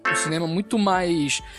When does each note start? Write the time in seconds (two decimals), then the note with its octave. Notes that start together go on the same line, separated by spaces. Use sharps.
0.05 A3 C4 F4 A4 C#5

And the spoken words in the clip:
Um cinema muito mais.